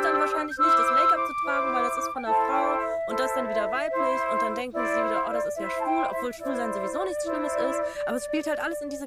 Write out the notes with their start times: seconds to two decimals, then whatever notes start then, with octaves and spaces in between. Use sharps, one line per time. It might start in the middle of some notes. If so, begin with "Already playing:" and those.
Already playing: D4 G4 C5 E6
0.50 G6
0.58 E4 C5 E6
0.75 D6
0.86 E6
1.13 D6
1.41 E4 C5
2.16 G5
2.25 E4 A4 C5 A5
2.52 G5
2.79 E5
3.07 E4 A4 C5
3.90 E4 C5
4.73 E4 C5 D5
5.29 D5
5.55 E4 C5 E5
5.79 A5
5.84 G5
6.11 E5
6.39 E4 C5 D5
7.23 E4 C5